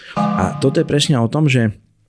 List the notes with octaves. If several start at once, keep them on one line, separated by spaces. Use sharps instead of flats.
D3 F3 G#3 F5 G#5 D6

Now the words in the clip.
A toto je presne o tom, že